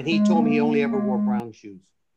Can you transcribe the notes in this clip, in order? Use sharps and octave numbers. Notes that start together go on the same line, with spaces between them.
G#3
A#3
A#3
G#3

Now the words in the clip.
And he told me he only ever wore brown shoes.